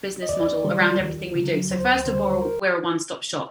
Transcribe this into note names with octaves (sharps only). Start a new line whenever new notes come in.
D#5
D#2 D5
D#3 G3
D#2
D3 F#3
D2 C5
D3 G3 C5
A#4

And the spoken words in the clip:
business model around everything we do. So, first of all, we're a one-stop shop.